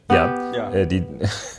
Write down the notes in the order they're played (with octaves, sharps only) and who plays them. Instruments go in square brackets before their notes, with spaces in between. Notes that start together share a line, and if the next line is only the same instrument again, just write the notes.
[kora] B3 G4